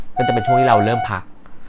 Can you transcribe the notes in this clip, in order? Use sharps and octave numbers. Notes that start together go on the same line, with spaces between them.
F#5
F5
F5
F#5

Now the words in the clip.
ก็จะเป็นช่วงที่เราเริ่มพัก